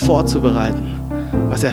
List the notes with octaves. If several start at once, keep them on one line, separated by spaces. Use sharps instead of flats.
C2 C3 E3 C4
A#3
A#3
C4
D4
D4
A#1 A2 F3 C4